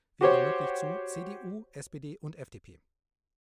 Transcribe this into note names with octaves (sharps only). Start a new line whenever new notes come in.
F#4 G4 C5 C#5